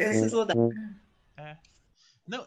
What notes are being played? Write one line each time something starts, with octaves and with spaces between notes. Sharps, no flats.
A2
A#2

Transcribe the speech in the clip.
é- é- esses loadout. Não,